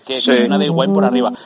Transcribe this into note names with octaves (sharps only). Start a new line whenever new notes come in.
B3
A3
G3
E3
G3
B3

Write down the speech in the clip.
qué, sí. que si una de Higuaín por arriba.